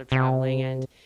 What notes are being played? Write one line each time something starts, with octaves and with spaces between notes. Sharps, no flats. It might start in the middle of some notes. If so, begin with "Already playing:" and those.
C3